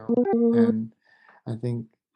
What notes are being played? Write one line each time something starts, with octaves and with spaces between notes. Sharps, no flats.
A#3
B3
G4
A#3